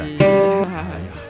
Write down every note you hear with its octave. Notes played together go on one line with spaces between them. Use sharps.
G3